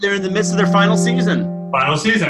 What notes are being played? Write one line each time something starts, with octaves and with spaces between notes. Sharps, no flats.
F3 G3